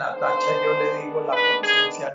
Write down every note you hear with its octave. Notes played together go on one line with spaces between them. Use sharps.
D#3 G#3 B3 D4 C5
B4
G#4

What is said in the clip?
Natacha yo le digo, la conciencia